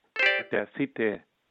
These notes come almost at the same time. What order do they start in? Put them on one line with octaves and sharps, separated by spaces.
A4 C5 G4 D5